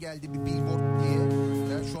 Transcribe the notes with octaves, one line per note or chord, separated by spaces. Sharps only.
A2 C#3